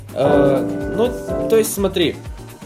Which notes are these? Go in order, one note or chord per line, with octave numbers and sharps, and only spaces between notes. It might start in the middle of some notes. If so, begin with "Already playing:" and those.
C2 C3 F3 A3 D4 B4 D5
F2 D3 A3 C5 E5